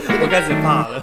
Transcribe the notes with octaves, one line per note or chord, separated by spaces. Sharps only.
G#3 A#3 E4 F#4
G4 A#4
D#3 F#3 A3 D4